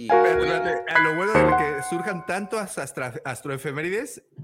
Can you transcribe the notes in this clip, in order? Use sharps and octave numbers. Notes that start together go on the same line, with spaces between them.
F#4 A#4 F5 G#5
B5 F#6 G#6 B6 C7
D#2 C5 C#7
F#5 C6